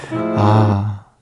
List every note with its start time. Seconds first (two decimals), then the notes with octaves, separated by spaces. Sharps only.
0.12 A2 F3 G#3 E4
0.53 D4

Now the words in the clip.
아,